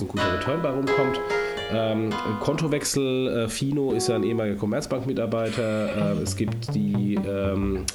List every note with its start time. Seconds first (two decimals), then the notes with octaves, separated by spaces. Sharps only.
0.17 D4 E4 F#4 B4 D#5
0.87 F3 E4 G#4
1.29 G#4 A#4 F5
1.57 D5
2.11 B3 F4
3.90 F#4
6.01 E3
6.27 G2
6.48 A#2
6.68 D3
6.94 B2
7.17 G3
7.44 F#2
7.62 C2